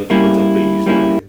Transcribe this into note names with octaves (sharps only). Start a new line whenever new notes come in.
G3 A#3 C#4 E4
G3 A#3 C#4 E4